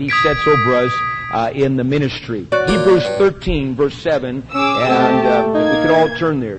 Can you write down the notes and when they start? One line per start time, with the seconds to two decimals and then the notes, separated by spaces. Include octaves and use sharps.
0.09 D#6 G#6 B6 D7
2.52 F#4 C#5 D5 F#6
2.68 A#2 F4 D6
3.05 G2
4.55 C#4 G#4 D6 E6
4.89 A3 C4 G4 A5
5.25 G5
5.54 A#3 D#4 G#6